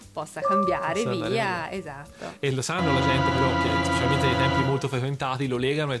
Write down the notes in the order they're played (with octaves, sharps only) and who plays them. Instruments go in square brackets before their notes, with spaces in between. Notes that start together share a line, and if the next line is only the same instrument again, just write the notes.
[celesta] C#5 D6
[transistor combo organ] F2 C#3 E3 B4 F5 B5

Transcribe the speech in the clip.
possa cambiare Possa via. Esatto. E lo sanno la gente però che specialmente nei templi molto frequentati lo legano e